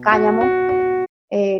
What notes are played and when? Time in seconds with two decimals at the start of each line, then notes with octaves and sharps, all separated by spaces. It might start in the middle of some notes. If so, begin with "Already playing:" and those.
Already playing: B2
0.12 F#4
0.41 F#4
0.69 F#4